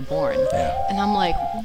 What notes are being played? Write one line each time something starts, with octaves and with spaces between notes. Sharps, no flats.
C#5
C5
D#5
F5
G5
G#5
G5
F5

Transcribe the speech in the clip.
born. Yeah. And I'm like,